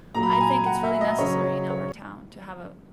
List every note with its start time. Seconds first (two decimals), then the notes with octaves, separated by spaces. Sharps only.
0.14 A#2 F#3 A#5
0.23 B5
0.31 A#5
0.41 G#5
0.66 F#5
0.83 E5
1.01 D#5
1.18 C#3 F#3 C#5
1.70 C#5